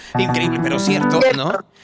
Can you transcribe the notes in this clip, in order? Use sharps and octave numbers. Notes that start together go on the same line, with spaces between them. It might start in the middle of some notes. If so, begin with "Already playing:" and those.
B2
B2
E3
E3
G3
D3
B3